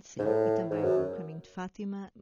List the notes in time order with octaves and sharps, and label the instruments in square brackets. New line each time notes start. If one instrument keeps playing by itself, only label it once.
[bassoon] G#2
A2
G#2
F#2